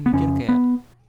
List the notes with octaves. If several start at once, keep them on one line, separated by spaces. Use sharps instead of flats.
B3
F2 C#3 C#4
B3